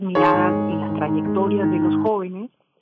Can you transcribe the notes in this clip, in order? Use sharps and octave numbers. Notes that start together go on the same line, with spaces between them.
D#3 G#4 C#5
G#2
G#3
G#2
D#3
G#2
G#3
G#2
D#3
G#2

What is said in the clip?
miradas en las trayectorias de los jóvenes.